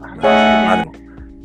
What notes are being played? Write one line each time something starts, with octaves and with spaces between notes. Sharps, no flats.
A3 D#4 G#4 C#5 D#5 E5 F#5 G#5